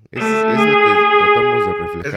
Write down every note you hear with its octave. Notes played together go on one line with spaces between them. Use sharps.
A3
G#4